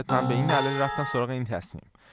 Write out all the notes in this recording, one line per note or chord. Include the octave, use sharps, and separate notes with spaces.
C2 E6
G#4 A4 F5 A#5 E6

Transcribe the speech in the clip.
من به این دلایل رفتم سراغ این تصمیم.